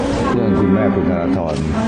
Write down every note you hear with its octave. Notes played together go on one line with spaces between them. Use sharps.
G3 C4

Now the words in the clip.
เรื่องคุณแม่คุณธนาธร